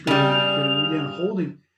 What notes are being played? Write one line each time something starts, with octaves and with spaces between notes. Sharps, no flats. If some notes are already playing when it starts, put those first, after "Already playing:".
C#3 G3 F7